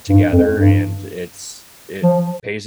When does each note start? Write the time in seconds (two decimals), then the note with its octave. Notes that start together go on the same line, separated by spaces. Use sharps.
0.09 G2
0.33 F2
0.57 G2
2.03 F3